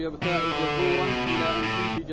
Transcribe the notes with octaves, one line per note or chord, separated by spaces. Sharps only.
E3
D3
C#3
B2
B2
A2
A2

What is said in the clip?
يبتاع جزورا إلى أن تنتج